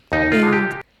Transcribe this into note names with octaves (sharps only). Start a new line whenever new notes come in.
D#2 D#4
F4
D3 G#3
G4